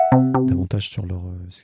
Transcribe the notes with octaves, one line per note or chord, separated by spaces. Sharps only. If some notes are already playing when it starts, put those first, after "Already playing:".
Already playing: E5 F#5
C3
C3